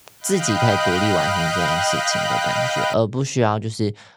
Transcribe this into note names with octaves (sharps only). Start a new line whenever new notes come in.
D#5 F5 G5 B5 F#6 G6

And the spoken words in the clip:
自己可以独立完成这件事情的感觉，而不需要就是